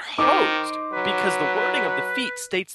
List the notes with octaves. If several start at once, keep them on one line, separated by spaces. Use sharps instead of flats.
D#3 D#4 C5 D6
F#3 B4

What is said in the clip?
hosed because the wording of the feat states